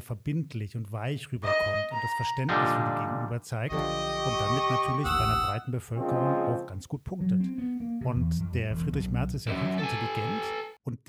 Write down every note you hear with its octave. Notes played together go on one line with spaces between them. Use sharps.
D#5
A#5
A#2 D3 F3 G3 D4 D#4
B1 D3 F3 G4 D#5 C#6
A1 D#2 F#5 D#6 E6
A#1 C#3 F3 G#3 C4 C5
F#3
C4
B3
A#3
C3
E2
F2
G3
E1
B1
C2 F#2
A4 G#5